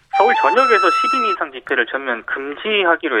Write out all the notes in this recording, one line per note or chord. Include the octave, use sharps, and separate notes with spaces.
G5
A5
E6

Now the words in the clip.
서울 전역에서 10인 이상 집회를 전면 금지하기로